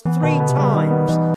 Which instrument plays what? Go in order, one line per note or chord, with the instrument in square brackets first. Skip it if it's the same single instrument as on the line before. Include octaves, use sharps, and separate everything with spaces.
[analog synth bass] E3 [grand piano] B3
[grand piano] B2 [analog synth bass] D#3
[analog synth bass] D3 [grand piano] B3
[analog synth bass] C3
[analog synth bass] C#3 [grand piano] G3
[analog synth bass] D#3 [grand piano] D#4
[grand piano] B3
[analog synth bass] E3 [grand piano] D#4